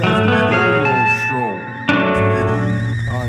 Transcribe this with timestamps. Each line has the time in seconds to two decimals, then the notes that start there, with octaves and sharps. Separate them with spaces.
0.04 F#3 A3
0.28 A3 B3
0.51 F#3 G#4 C#5 F6
0.85 A5
1.89 F#3 A3 B3 C#4 D4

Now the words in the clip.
at the polo show. I